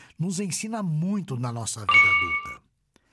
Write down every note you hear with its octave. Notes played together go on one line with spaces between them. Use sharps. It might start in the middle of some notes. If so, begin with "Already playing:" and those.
D6 C#7 F7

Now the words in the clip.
nos ensina muito na nossa vida adulta.